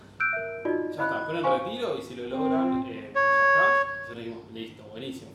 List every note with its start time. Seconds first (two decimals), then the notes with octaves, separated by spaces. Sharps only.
0.20 E6 F#6 G6 D7
0.33 A#4 E5
0.65 D#4 F4 F#4 D5 D#5
0.98 E4 D#5 B5 F#6
1.44 C5 F5 G#5 C6 C#6
2.34 C4
3.15 C#5